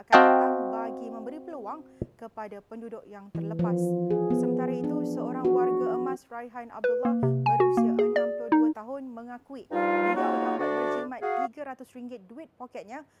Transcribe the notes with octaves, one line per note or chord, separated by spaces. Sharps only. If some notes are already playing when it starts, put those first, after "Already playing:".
C4 F#4 D#5 F5 G5 A5
E3
F3
G#4
B3
D4
F#4
B4
A#3
C3
G#5
F#4
A#3
G#4
D5
D#4
G2 F3 G3 D#4 F4
F#3 G#3 A#3 D#4 F4 F#4
D2 D3 D4 F#4 D5 D6
F#4 G#4 F5